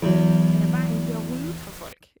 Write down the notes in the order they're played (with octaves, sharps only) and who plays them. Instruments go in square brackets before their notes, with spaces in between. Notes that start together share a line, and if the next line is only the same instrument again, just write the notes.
[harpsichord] E2 [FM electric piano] E3 F#3